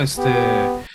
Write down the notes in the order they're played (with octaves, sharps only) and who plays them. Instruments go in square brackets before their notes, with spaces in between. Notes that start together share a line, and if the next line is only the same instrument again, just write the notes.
[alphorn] B3 [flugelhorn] G4